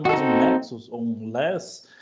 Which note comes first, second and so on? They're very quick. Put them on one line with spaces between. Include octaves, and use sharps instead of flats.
F#4 A4 D#4 C4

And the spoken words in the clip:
mais um Nexus ou um Less,